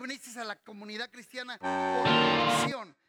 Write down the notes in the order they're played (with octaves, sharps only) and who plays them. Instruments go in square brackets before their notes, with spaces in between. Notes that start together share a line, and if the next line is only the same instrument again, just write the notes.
[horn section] F#2 G5 A5
[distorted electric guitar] D3 F4 [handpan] D#3 A#3